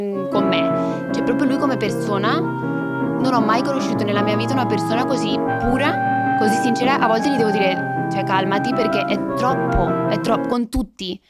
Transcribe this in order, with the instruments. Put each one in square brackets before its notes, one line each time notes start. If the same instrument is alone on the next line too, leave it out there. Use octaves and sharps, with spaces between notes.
[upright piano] C#3 [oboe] C#5
[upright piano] F3 A#3 C#4 E4 [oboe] E5
[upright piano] C#3
F3 A#3 C#4 E4
[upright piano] C#3 [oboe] C5
[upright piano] G3 C#4 E4
C#3
G3 C#4 E4
C3
E3 A#3
C3
E3 A#3
[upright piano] C3 [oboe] A#4
[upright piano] E3 A#3 C#4
C3
E3 A#3 C#4
[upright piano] C#3 [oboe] F4
[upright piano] G3 C#4 E4
[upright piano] C#3 [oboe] G4
[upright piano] G3 C#4 E4 [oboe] G#4
[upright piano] A#2
[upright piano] G3 C4 E4 [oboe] G#4
[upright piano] A#2 [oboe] G#4
[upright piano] G3 C4 E4
E3
A#3 C#4 E4
E3
A#3 C#4 E4
[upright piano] A#2 [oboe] G5
[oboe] F5
[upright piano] G3 C#4
[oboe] G5
[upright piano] A#2
G3 C#4
C#3
G3 A#3 E4
C#3
G3 A#3 E4
[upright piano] F3 [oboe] G5
[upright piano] G#3 C#4 [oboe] G#5
[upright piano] F3 [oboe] G5
[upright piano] G#3 C#4 [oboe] G5
[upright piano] C3 [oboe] G5
[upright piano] E3 G#3
C3
E3 G#3
[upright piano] C#3 [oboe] G5
[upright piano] G3 C4 E4 [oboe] E5
[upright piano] C#3 [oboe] F5
[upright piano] G3 C4 E4
[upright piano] C3 [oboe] C#5
[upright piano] F3 A#3 E4 [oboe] G5
[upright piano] C3 [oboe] F5
[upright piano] F3 A#3 E4 [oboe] E5
[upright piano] E3 [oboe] C5
[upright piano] A#3 C#4 E4 [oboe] C5